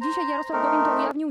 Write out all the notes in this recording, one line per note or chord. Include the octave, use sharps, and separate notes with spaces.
C5 A#5
A3 C4 D#4 A#4